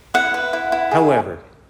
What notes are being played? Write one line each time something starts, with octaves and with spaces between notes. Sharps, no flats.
E4 F#5
B4
E4
E4
G#4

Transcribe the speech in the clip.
However,